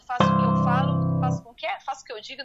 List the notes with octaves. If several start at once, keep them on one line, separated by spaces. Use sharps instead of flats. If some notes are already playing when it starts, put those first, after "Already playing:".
C2 G2 E3 C5